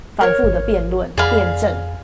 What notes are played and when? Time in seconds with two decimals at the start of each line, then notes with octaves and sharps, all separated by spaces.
0.21 A#4 C#5
0.43 G#1
1.18 F2 G#4 D5 F5 B5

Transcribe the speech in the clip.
反复的辩论、辩证，